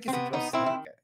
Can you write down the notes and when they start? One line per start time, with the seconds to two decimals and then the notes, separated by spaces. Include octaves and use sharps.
0.08 C4
0.13 C3 B3
0.33 B3 D#4
0.53 D#3 C4 E4
0.66 E4